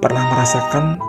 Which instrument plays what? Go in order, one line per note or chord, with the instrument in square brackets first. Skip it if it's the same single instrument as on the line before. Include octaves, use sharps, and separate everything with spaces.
[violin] D#4 A#6 [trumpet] D#5 [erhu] A#5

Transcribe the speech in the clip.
pernah merasakan